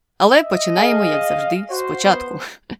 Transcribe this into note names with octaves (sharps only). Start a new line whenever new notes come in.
D#5 E5
G#4 E5 F5 G#5
F#4 C5
B3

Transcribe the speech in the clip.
Але починаємо, як завжди, спочатку.